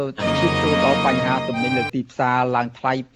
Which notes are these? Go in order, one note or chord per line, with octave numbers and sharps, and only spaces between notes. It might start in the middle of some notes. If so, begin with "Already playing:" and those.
F2 C#3 F#3 A#3 D#4 D#5
G2 D3 G5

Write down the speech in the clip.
ឈានចូលដល់បញ្ហាទំនិញលើទីផ្សារឡើងថ្លៃ